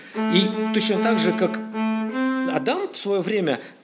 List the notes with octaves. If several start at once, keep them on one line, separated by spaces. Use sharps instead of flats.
A3
A3
A3
A3
C4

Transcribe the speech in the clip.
И точно так же, как Адам в свое время